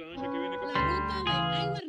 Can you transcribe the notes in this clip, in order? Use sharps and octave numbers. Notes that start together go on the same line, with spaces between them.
C#4 B4
D2 G3 C6
C#3 E3 G#4 F5